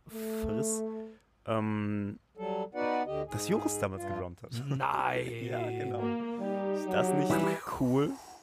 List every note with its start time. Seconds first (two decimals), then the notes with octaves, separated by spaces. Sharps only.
0.12 A3
2.37 F#3 G3 A4
2.75 B3 D#4 F#4 B4 D5 F#5
3.07 D2 D3 G4 D#5
3.26 G#2 G#4
3.95 G2 F4
5.46 F#4
6.00 A#3
6.39 G3 D#4 G4
6.87 F#3
7.30 E3 G3 E4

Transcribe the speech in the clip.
friss, ähm, dass Joris damals gedrummt hat. Nein. Ja, genau. Ist das nicht cool?